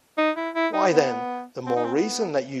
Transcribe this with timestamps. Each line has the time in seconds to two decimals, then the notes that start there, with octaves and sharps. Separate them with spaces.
0.18 D#4
0.36 E4
0.55 E4
0.73 D#4
0.92 B3
1.66 C4
1.76 D#4
1.85 C4
1.94 B3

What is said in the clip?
Why then, the more reason that you